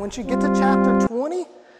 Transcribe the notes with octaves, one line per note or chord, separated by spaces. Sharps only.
G3 C4 F4